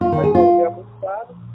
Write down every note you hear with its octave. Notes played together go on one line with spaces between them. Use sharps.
F4
D#3
G#4
F4